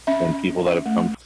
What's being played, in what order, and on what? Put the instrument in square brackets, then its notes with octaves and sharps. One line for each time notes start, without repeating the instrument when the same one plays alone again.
[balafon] C#4 E5
A3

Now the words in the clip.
and people that have come